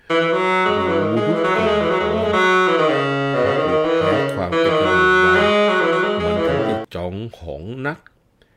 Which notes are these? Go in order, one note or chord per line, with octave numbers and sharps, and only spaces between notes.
E3
E3
F#3
G#3
F#3
E3
D#3
G#3
E3
F#3
A3
G#3
E3
F#3
G#3
A3
G#3
F#3
E3
D#3
C#3
B2
C#3
D#3
D#3
E3
D#3
C#3
E3
E3
D#3
F#3
G#3
F#3
E3
F#3
G#3
G#3
E3
C#3
A2